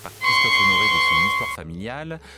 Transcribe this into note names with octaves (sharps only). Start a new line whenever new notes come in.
C6 C#6